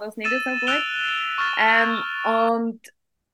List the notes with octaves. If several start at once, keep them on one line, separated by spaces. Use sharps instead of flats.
E6 A6 D#7 E7
E6 F#6 D7 F7 G7
C#6 F6 A6